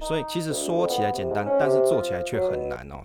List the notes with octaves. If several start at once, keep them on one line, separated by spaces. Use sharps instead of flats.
D#4
D2
F2
B3
C3
G#2
C#4
C3
F3
F#3
B2